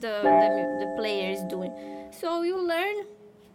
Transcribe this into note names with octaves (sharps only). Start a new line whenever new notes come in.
D4 G4 C5 E5 G#5 A6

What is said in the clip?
the, the the player is doing. So you learn